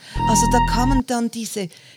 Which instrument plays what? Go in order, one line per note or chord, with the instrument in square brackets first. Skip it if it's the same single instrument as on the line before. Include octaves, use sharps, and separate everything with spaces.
[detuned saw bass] E1 [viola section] A#5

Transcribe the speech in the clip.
Also da kamen dann diese